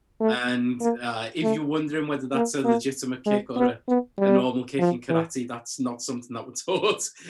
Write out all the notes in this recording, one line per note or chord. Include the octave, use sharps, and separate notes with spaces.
A3
A#3
A3
A#3
A#3
G#3
B3
B3
G3
F3
E3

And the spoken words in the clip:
And uh, if you're wondering whether that's a legitimate kick or a, a normal kick in karate, that's not something that we're taught.